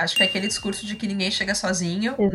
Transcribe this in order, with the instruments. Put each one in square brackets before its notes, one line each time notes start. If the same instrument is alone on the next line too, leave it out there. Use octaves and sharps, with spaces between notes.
[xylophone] F7